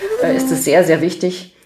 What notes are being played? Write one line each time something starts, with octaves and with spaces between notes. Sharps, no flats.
G4
A4
B4
C4